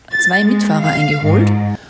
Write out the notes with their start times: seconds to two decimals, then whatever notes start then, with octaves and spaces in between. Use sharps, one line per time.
0.12 A6
0.47 G#3
0.81 F5
1.24 G#2